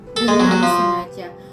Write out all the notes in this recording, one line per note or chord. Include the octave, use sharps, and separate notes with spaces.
A4
G#3
F#3
F#3
F3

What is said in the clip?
dengan sengaja